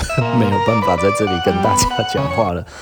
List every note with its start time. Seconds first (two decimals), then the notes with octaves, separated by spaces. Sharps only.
0.10 E5
0.21 A#2
0.52 A#4
0.68 D5
0.82 B4
0.98 D5
1.27 F#5
1.46 G3
1.64 B3
1.91 F#5
2.17 C#3
2.31 C#5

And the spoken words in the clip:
没有办法在这里跟大家讲话了